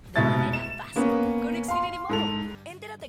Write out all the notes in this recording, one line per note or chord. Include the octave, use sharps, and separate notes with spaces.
F1 G#2 B2 E5 A6
E7
A#3 B3 C#4
F5 C6
G#2 A4 F7